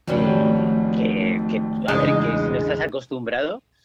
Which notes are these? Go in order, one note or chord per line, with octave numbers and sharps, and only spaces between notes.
G#1 F2 F#3 G3 A3 C#4
A1 E2 C#3 G#3 D4 D#4 G#5